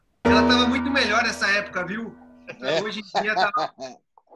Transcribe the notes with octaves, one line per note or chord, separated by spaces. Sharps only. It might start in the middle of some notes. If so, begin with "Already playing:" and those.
E2 A#4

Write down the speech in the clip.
Ela tava muito melhor nessa época, viu? É. Hoje em dia tá.